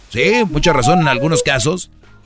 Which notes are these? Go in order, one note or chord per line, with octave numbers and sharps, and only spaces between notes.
B4
A5
D#4
A5
F#5
A#5
C#5
B4
E5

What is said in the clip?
Sí, mucha razón en algunos casos.